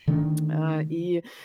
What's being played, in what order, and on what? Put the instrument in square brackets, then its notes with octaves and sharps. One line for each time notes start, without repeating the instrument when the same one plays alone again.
[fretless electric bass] D3 D#3 A3 D4